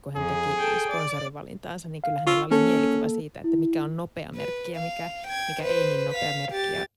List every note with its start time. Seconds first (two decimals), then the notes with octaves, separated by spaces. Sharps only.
0.16 F2 G#4
0.59 A4 G5
0.89 D5
2.04 F5
2.27 F4 C#6 E6
2.51 A#3 C#4 A4
3.44 E4
4.36 B4
4.77 F5
5.27 G5 G#6
5.63 B4 C5
6.12 F5 B6
6.51 G4 A6